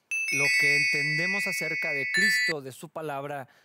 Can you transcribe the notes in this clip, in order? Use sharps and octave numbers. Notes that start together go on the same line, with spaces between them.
E7
C#7
D#7
B6
C#7
A6
B6